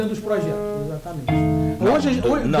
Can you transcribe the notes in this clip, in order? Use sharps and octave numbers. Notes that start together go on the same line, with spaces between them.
G#3
F1 D#3 A3 D#4 F5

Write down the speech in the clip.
É dentro dos projetos, exatamente. Não, hoje, hoje não.